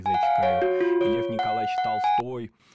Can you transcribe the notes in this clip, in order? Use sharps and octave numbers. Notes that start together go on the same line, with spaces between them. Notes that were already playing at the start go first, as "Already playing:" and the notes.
G#5
F#5
F5
C#5
F#4
F4
C#5
F#5
F#5
G#5